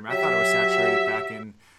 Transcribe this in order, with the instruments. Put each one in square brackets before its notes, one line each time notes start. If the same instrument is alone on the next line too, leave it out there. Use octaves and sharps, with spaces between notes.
[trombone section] F#3 G4 [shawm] E5